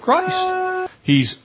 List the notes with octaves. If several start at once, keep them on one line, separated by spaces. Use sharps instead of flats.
F#4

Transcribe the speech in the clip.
Christ. He's